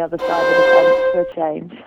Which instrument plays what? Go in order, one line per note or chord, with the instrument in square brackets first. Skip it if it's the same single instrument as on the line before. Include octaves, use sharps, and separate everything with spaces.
[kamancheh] C5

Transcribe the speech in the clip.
other side of the fence for a change.